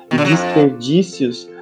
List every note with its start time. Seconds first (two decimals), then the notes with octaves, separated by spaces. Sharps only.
0.11 D#3
0.18 D3
0.25 F#3
0.32 F2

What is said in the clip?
e desperdícios